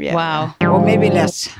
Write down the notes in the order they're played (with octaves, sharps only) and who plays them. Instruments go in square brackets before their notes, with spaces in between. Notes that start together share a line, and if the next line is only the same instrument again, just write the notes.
[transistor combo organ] G#2 D3 G3 [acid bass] F3